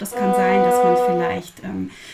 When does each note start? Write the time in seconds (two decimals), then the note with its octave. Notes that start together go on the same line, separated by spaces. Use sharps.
0.15 B3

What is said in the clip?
Das kann sein, dass man vielleicht ähm,